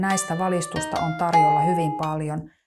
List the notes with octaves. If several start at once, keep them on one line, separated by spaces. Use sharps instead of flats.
D5
D#4
F5
G#4
D#6